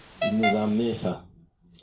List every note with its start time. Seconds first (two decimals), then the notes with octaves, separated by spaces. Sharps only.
0.22 E5
0.43 F5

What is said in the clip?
il nous a amené ça.